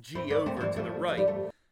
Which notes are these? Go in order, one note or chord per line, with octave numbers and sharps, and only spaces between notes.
C4 E4
B3 D4
A3 C4
F3
E3 G3
F3 A3
F3
G3
A3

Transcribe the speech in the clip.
G over to the right,